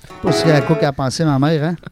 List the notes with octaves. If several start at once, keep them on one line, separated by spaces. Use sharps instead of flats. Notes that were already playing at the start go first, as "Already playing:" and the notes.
F#3
E4 F#4 G#4
C#4
A3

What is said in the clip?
Pas ce à quoi qu'a pensé ma mère, hein?